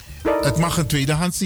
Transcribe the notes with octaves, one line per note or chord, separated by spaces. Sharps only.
D#4 E4 A4 A#4 D5 D#5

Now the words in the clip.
Het mag een tweedehandse